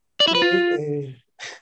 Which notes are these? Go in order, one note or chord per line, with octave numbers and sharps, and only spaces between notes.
D5
E4
B4
F4